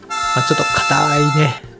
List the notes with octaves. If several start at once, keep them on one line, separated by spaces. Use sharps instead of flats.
F5 A5 E6